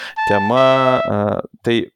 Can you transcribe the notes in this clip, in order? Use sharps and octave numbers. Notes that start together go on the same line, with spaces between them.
A5
E5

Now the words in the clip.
tema, tai